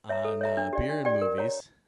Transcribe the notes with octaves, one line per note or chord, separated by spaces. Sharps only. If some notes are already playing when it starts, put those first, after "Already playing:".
C#5 E5 A#5
A4
C#5 E5 A#5
D4
G4 D5 G5
D4
G4 D5 G5
A#4
C#5 G5 A#5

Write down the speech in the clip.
on uh, beer and movies.